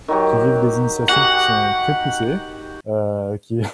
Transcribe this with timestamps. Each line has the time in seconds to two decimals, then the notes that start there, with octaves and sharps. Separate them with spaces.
0.08 D#3 F#3 G4
1.09 F#4 G4 F#5